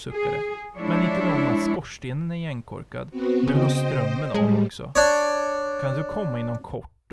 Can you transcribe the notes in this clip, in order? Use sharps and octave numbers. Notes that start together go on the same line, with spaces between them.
G#4
F3 G#3 D4 E4 C#5
B3 C4 F#4
C#3 C5 D#5 G5
A2 G3 G#3
D4 C#5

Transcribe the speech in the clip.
suckade. Men inte nog med att skorstenen är igenkorkad, nu låg strömmen av också. Kan du komma inom kort